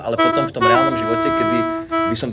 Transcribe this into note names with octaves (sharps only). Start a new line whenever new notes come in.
E4
E4
F#4
E4
E4
E4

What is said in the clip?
ale potom v tom reálnom živote, kedy by som